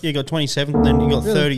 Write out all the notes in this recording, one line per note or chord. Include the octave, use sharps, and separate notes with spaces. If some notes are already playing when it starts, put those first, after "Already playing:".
D2 D3 A#3 D4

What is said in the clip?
Yeah, he got 27th, and then he got Really? 30.